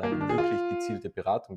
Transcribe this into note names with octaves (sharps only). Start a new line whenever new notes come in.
A#3
D#3
D4
G#4
F4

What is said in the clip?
eine wirklich gezielte Beratung